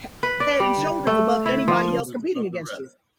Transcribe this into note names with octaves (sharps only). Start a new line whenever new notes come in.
B4
D5
G3
A3
E4
F3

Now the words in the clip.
head and shoulders above anybody else competing against you.